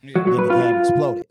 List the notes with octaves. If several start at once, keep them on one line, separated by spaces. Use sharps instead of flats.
F#3
F#3
B4
F4
F4